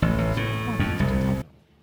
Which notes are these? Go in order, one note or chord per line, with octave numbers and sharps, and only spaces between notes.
A1
A1
A2
F2
C2